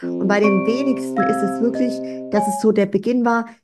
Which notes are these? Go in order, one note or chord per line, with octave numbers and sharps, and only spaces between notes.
F2
C3 D5 C#6 D7
F5 E6 G#6
D#5
C#5 G#5